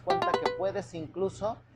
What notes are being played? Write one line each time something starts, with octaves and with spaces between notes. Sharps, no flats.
G4
F4
B4
B4